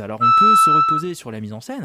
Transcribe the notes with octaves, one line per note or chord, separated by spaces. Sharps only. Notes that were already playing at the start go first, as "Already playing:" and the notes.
E6